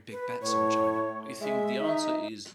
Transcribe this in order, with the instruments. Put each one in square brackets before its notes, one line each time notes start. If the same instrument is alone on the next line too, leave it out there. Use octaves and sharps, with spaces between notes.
[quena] B4
[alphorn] A2 [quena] C#5
[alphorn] G#3 [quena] E5
[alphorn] D#4